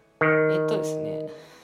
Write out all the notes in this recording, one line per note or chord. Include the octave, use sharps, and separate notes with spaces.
D#3